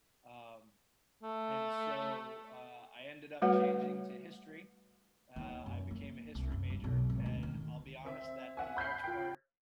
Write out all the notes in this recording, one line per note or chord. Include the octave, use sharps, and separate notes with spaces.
A3
G3 A3 F#4 B4 C#5 F#5
D#2
F#2
A#3
C2
F#1
G2
B1
G#1
D2
D#3
C4 E5
E5 F#5 G#5
B5 G6 B6 C7
F4 G5